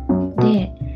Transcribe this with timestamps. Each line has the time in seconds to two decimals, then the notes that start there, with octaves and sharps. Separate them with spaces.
0.09 F#2
0.38 B2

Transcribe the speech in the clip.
で